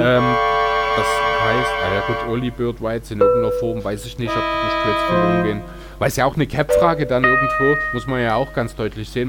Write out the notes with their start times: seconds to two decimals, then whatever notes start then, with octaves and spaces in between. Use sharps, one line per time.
0.14 A4 D5 F5 G5 B5 C#6
3.21 B4
4.27 E4 D#5
5.08 F3 C5
6.69 B4 D5
7.24 D#5